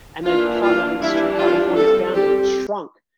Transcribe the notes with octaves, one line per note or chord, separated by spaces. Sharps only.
E3 A#3 D4 F4
F4
E3 G3 D4 E4
F4
G3 C4 A4
G4